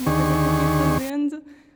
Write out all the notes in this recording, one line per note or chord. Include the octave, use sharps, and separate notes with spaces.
D#2 D3 D#3 G#4 C#6